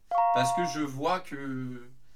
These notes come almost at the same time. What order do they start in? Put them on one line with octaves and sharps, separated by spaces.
F5 C#6 A#5